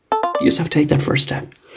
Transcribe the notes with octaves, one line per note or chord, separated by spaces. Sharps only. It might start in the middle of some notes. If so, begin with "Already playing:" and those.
A4
F4
D5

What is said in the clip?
You just have to take that first step.